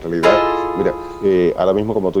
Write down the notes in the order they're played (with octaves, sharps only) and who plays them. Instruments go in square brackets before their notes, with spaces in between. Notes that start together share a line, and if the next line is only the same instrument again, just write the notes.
[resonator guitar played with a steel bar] E4 F4 G#4 A4 D#5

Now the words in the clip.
realidad, mira, eh, ahora mismo, como tú